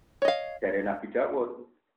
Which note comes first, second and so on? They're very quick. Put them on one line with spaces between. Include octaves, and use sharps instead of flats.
C#5 D#5 F5